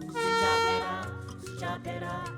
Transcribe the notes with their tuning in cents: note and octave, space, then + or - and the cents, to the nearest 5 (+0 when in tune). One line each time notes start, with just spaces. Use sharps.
A#4 -30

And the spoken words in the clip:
zvichapera zvichapera